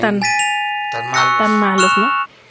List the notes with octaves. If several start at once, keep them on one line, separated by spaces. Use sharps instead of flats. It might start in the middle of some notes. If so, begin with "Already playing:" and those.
G#5 A6 B6 D#7
F7
C#6 E6 F#6 A#6 C#7
C#6 F6 F#6 E7 F7